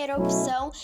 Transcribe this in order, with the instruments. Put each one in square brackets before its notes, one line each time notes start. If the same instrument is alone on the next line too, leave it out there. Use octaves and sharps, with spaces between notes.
[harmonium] B2 A3 C#4 E4 [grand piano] F#3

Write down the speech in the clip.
erupção,